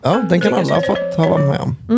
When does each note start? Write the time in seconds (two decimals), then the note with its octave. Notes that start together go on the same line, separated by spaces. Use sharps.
0.13 C4 A4 B4
0.41 A#4 C5
0.55 C4
0.69 D5
0.75 C#5
0.83 C5 D5
0.95 F3 C#5 D#5
1.23 C#5 D#5
1.37 F3